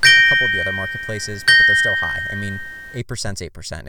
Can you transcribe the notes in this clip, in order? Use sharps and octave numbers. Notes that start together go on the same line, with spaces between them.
G6 A#6 D7 G7
G6 A#6 G7